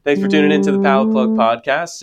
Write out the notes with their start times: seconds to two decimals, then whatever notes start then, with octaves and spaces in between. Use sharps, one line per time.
0.16 G3
0.99 A3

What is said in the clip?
Thanks for tuning into the Pallet Plug podcast.